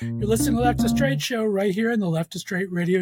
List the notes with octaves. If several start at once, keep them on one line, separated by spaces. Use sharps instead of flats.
A#2
C2
C2 D4
C2 D4
D2 A#3
D3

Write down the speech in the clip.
You're listening to Left to Straight Show right here in the Left to Straight Radio